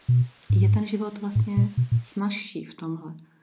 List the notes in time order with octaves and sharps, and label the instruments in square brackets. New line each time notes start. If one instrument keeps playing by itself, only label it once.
[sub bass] B2
G#2
A2
A#2
B2
A#2